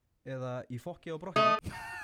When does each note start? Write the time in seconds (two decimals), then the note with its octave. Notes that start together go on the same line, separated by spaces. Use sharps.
1.36 A3 D#5 D#6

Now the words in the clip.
eða í fokki og brokki